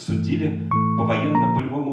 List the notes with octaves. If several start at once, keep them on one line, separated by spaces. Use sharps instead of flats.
G2 E3 A3
A2 E3 A3 C#6
A#2 F3 A#3 A#5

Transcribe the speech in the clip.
судили по военно-полевому